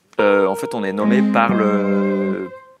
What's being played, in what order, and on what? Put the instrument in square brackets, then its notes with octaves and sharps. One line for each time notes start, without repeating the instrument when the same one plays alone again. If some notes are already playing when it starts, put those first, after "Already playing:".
[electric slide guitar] A#4
[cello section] G#3 C4
[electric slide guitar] G3 D#5 [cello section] C5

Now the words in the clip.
euh, En fait, on est nommé par, le,